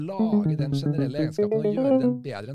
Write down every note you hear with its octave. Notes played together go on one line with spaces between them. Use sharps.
A3
G#3
D#3
D3
C#3
D3
C#3
D#3
G#3
A3
G#3
C4
C#4
C4
B3